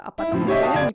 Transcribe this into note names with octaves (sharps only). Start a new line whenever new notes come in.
E4
A2 C#3 F3
G4 C#5 D#5 E5
F#4 F5 G5 A5 D#6
F#1 D5 G#6